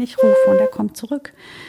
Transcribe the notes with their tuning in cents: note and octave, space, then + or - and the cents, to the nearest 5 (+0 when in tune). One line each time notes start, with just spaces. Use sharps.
C5 +10